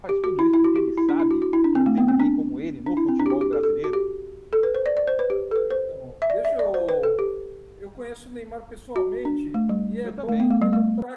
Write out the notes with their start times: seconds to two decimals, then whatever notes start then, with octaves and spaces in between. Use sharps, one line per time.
0.09 G4
0.24 F#4
0.39 E4
0.53 E4
0.64 F#4
0.76 G4
0.98 E4
1.09 D4
1.20 E4
1.31 F#4
1.42 F#4
1.53 E4
1.64 D4
1.75 C4
1.86 A3
1.97 B3
2.08 C4
2.20 D4
2.86 D4
2.97 E4
3.08 C4
3.19 D4
3.26 G4
3.30 F#4
3.41 G4
3.53 A4
3.63 A4
3.84 F#4
3.93 G4
4.53 A4
4.63 B4
4.75 C5
4.86 D5
4.97 D5
5.07 C5
5.19 B4
5.30 G4
5.51 A4
5.56 B4
5.70 C5
6.22 E5
6.30 D5
6.45 E5
6.59 D5
6.74 C5
6.89 B4
7.03 A4
7.19 G4
8.96 F#4
9.25 D4
9.54 A3
9.69 G3
10.29 A3
10.40 B3
10.51 A3
10.62 G3
10.73 A3